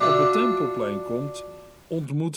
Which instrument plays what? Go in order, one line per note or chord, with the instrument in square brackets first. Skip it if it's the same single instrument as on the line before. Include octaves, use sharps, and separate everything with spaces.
[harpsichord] D4 F4 F#4 E5